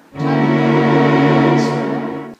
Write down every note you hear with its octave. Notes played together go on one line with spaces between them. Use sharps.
D3 A#3 C#4 E4 F#4 A#4